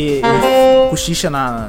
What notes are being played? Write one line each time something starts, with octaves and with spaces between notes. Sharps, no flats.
A#3
G3
C4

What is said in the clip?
ele cochicha na,